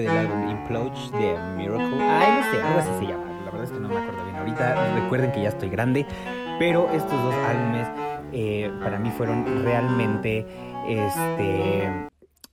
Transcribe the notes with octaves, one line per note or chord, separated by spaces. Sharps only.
E3
G#2
D2
C#3
B2
G#3
A3
E3
B3
G#3
C#4
A3
D#3
F#2
F3
F3
E3
C3
A#3
A#3
D#3
D#3
F#3
A#2
C#3
F3
G3
A#3
F#3
B3
E3
A2
G3
E4
C#3
A3
D3
D3
D2
D2
G3
G2
D2
D2
C3
C3
G3
F#2
F#3
B2
C#4
C#4
E3
E3
F#3
D3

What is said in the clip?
del álbum, Implode de Miracle. Ay, no sé, algo así se llama. La verdad es que no me acuerdo bien ahorita. Recuerden que ya estoy grande, pero estos dos álbumes eh, para mí fueron realmente, este,